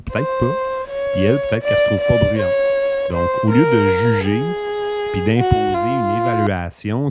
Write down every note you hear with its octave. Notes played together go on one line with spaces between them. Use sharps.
C5
C#5
D5
D5
C#5
C5
A#4
G#4
F#4
F4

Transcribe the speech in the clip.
peut-être pas. Puis elle, peut-être qu'elle se trouve pas bruyante. Donc, au lieu de juger puis d'imposer une évaluation